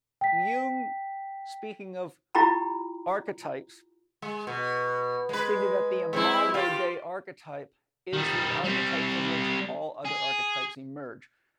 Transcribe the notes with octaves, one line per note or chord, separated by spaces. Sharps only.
G5 B6
E4 F4 G4 G5 A#5 B5
G#3
B2
G#3 B4
G#3 C4 E4
F4 G4
D#3 G3
G3 C4
G#4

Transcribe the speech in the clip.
Jung speaking of archetypes, stated that the Imago Dei archetype is the archetype from which all other archetypes emerge.